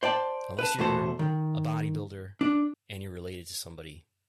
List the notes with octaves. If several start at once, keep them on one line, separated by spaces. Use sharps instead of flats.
C5 D5 G5 A5
B4 A5
E2 B2 A3 F#4 C5 A5
D#3
D4